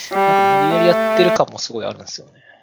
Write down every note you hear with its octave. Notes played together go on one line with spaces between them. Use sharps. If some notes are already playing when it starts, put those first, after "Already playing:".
G3
A3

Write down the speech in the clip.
なんか無理やりやってる感もすごいあるんですよね。